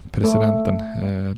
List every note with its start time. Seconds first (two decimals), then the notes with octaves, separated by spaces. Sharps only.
0.24 A3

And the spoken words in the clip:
presidenten eh,